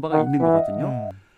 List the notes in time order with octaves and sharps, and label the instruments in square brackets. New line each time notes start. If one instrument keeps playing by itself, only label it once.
[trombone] D#3 [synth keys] F#5
[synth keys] F#5
[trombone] E3 [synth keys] E5
[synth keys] D#5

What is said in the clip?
바가 있는 거거든요. 음.